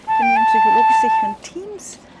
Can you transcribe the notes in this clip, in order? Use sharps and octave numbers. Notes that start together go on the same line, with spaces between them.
A5
G5
A5